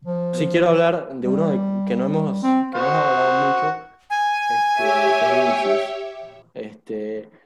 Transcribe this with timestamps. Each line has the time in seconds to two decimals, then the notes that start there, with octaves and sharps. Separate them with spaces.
0.06 F3
1.23 G3
2.43 C4
2.75 C5 F#5 C#6
4.10 G#5
4.73 G4 C#5 E5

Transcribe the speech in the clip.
Sí quiero hablar de uno que, no hemos, que no hemos hablado mucho, este, que es Vinicius. Este,